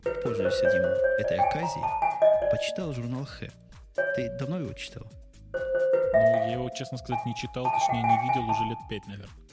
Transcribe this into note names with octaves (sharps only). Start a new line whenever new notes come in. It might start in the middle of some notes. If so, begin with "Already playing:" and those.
B4
A#4
B4
C5
C#5
C5
C#5
D5
G5
G#5
A#5
A5
G#5
D#5
D5
C#5
C5
C5
B4
E5
F5
G#5
A5
G#5
G5
F#5
G#5
G5
G#5
A5